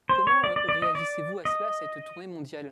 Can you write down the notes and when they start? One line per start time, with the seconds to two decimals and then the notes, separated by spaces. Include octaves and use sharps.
0.09 C5
0.27 C#5
0.44 D5
0.56 D5
0.69 D5
0.82 D#5
0.95 D5
1.45 D#5